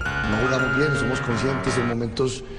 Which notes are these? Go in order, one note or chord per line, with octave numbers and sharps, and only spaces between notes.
F6
C#2 F#6
C#2
F6
C#3 D#6
C#3 F6
C#3
C#3
G#1
F#2
F#2
G#1